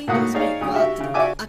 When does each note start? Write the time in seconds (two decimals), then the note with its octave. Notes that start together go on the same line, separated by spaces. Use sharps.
0.08 A2 A#3 F#4 F#5 D#6
0.34 D#4 G#4 C#5 D5 F5
0.61 D2 C#3 D#6
0.74 F#4 G4 E5
1.00 C#3
1.14 F#4 D5 E5 G#5 D6